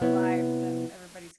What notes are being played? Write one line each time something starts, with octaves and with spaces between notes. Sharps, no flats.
C3 B3 E4 C#5